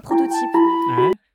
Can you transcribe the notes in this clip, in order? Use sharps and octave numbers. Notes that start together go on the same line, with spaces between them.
E4 G5
A5
E4 B5
F#4